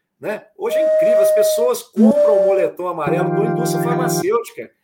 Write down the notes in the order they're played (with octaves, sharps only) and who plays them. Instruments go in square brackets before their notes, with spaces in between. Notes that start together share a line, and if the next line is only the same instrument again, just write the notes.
[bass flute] D#5
A3
D5
[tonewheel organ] D#3 F3 F4 G4